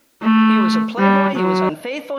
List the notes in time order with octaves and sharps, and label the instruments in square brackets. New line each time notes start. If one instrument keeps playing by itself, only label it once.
[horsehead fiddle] A3
G3
F#3